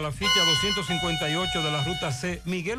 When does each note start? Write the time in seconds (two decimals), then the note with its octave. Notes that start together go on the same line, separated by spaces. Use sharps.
0.22 C6 F#6
0.88 F#5